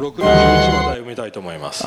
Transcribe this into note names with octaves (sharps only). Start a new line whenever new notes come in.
D2 D#3 E3 G3 G4 D#5 F#5 C6